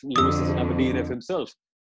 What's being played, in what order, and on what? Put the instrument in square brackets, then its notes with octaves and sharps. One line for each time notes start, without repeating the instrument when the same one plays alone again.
[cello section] F2 D3 [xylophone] D#6 E6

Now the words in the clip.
Lewis doesn't have a DNF himself.